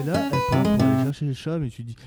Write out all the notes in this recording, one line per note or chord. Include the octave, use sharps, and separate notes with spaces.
C#4
B4
C3
G#3
C3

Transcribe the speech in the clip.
Et là, elle part pour aller chercher le chat, mais tu dis.